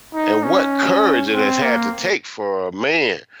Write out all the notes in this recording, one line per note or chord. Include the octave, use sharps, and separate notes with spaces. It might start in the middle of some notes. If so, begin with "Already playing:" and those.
D#4
C#4
C4
A#3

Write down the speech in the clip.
and what courage it has had to take for a man,